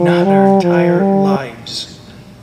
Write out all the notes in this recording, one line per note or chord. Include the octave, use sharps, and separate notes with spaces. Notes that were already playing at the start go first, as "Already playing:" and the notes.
Already playing: F3
G3
F3
G3